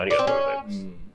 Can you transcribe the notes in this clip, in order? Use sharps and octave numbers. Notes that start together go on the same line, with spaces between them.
D4
C4
C#4